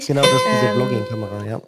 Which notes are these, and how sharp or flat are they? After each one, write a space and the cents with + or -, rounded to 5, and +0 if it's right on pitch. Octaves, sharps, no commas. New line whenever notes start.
C5 -40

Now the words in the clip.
ich. Genau, das ist diese ähm, Vlogging-Kamera, ja.